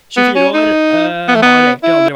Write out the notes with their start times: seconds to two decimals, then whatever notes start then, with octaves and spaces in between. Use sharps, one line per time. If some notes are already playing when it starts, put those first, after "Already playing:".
0.17 B3
0.35 C#4
0.54 D#4
1.28 B3
1.35 A3
1.42 B3
1.83 E4